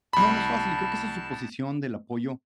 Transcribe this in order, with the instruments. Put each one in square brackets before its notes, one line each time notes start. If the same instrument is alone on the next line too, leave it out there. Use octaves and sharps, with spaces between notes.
[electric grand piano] C2 B5 [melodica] A5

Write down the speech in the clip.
No, no es fácil, y creo que esa suposición del apoyo